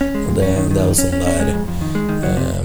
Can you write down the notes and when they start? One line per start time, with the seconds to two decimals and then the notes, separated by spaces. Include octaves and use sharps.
0.01 C#4
0.15 G#3
0.28 F2
0.42 C#4
0.57 D#3
0.71 D#3
0.84 F2
0.98 C#4
1.12 C#4
1.26 C#4
1.40 G#3
1.54 F2
1.68 F2
1.81 D#3
1.95 G#3
2.09 D#3
2.23 F#3
2.37 C3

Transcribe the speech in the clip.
Og det, det er jo sånn det er eh,